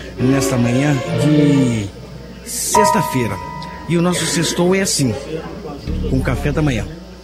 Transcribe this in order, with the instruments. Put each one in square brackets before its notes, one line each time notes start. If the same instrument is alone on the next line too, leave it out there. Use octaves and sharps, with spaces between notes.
[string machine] C#4 E4 F#4 G4 C#5
F4 C5 C#5
E3 A4 A#4 D5
[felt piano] D#5 A#5 B5
[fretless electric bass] D1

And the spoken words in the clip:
nesta manhã de sexta-feira. E o nosso sextou é assim, com café da manhã.